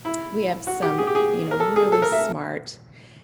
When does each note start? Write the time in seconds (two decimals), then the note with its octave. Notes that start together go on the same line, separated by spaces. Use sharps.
0.05 E4
0.67 F#4
0.82 G4
0.98 G#4
1.07 G4
1.15 G#4
1.51 A#4
1.60 A4
1.76 G#4
1.92 A4
2.02 A#4
2.12 E5